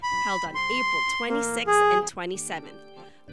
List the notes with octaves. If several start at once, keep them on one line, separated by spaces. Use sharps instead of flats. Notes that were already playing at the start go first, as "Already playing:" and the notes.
B5
C6
A#3
G#4